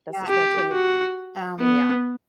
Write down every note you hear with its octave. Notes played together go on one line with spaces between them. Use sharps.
G4
F#4
B3